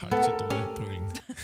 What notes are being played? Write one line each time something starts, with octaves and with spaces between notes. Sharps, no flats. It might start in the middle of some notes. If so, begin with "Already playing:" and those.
B3 A4
A#4
A4
C#4 G4